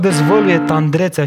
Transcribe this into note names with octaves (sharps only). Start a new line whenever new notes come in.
D3 A#3 D4